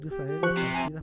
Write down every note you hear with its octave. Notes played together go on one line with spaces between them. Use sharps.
G4
G4
F3 C#6 F#6
C3
G#5